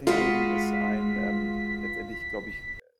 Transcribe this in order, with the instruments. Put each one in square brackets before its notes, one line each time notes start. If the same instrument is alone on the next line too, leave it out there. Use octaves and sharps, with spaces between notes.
[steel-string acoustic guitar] G#3 F#4 B4 [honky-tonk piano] F4 [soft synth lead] B6